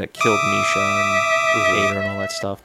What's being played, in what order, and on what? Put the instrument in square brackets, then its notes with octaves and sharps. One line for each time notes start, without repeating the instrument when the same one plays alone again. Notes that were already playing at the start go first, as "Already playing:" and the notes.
[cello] E5 [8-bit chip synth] D6 D#6